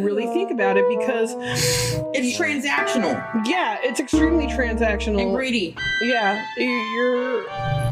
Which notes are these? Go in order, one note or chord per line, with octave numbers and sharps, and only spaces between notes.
A#3
B4
A3
B3
B4
D#4
G#2
F#4 G4 A4 E5
B5
C2 A3 A#3 D#4
G6 B6
A5
C6 A6
A#4 C#5
D5 G5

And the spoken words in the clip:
really think about it because it's transactional yeah it's extremely transactional and greedy. yeah your